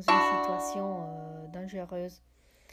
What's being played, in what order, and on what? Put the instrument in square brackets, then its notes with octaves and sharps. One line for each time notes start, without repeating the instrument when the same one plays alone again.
[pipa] D4 E4 F#4